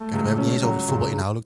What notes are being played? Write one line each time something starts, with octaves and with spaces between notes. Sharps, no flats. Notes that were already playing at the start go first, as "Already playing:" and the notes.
Already playing: A3
C#2
C#4
F#3
C#2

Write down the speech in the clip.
We hebben het niet eens over het voetbal inhoudelijk.